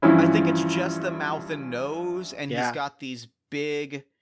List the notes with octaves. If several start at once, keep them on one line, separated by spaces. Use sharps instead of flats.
G2 E3 F3 C#4 E4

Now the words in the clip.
I think it's just the mouth and nose, and yeah. he's got these big.